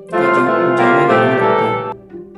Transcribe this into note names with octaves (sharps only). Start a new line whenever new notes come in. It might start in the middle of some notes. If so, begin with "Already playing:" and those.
A2 F3 A3 F4
C3 E3 A3 F4
A2 G3 A#3
C3 F3 A3 G4
A2 E3 G3 A#3 A4